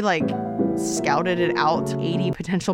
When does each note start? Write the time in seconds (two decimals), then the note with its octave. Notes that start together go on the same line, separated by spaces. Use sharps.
0.20 A2 E3 G3 B3 E5
0.32 F#5
0.45 F5
0.59 A2 E3 G3 B3
0.97 A#2 F3 A#3 E5
1.36 A#2 F3 A#3
1.74 C#3 F#3 A3
2.13 C#3 F#3 A3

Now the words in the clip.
like scouted it out to 80 potential